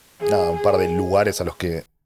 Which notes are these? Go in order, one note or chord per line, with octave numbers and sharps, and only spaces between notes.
G#4
G#4